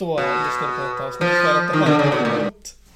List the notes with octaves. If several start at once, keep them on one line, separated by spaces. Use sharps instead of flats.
B2
F3
D#3
D3
C#3
B2
A#2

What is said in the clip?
Då lyssnar du på rätt avsnitt. För att det här är ett coolt